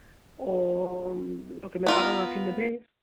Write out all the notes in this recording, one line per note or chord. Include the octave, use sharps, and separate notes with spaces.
B3 F4 A#4